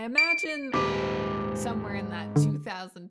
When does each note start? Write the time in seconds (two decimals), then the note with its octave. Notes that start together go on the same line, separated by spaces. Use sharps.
0.18 D7
0.74 D#1 G#2 B4 D6
2.36 D3